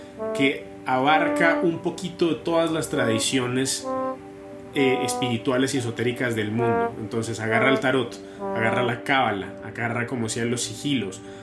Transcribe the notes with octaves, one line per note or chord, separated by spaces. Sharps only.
A3
D4
C#4
C4
B3
A#3
A3
G3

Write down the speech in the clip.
que abarca un poquito de todas las tradiciones eh, espirituales y esotéricas del mundo. Entonces agarra el tarot, agarra la cábala, agarra como sean los sigilos,